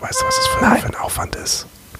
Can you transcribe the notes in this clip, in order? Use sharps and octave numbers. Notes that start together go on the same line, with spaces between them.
C5